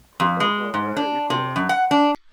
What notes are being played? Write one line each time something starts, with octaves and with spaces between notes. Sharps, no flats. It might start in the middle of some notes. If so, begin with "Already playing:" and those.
F2
G#3
G#2
D4
C3
F#2
F#5
D4